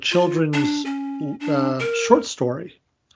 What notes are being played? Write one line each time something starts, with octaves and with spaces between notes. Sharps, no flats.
F4
D4
C#4
D4
A#4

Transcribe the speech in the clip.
children's uh, short story,